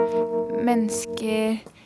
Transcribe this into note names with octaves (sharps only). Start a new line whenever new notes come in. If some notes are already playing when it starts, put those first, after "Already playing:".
Already playing: F#3 A#3 D#4 A#4 E5